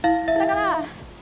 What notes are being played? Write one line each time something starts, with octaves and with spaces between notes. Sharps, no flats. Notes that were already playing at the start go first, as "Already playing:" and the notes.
E4 F5
E5
E4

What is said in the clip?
だから